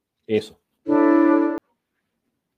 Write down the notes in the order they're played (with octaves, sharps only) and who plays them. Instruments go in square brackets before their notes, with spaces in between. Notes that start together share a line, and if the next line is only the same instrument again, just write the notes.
[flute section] D4 E4 A4 C#5